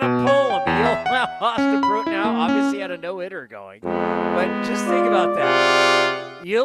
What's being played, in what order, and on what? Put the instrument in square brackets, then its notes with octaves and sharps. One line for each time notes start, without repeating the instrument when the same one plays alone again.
[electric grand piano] B2
C#5
G5
E2
E5
F#5
C#4
B5
E4
A#3
C#4
[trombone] F2 [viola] G#3 B3
[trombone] F4 [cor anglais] D5
[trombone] C3 [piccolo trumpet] F4 [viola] G#4 F#5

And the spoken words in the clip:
to pull him, but you'll allow Austin Pruitt now. Obviously, had a no hitter going, but just think about that. You